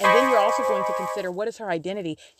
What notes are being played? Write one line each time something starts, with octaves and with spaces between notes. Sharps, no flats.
C5 D#5 G#5 B5 C#6 D6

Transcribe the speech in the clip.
And then you're also going to consider what is her identity.